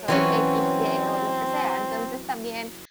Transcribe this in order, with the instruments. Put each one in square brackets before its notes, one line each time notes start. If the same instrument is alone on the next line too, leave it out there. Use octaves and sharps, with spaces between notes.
[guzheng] E3 F#3 C#4 [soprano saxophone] C4